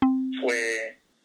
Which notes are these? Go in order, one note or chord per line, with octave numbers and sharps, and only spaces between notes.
C4